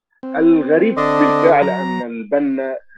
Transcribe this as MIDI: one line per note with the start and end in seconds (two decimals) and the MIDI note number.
0.23 1.50 60
0.97 1.67 50
0.97 1.49 62
0.97 1.49 75
1.62 2.00 54
1.62 2.02 82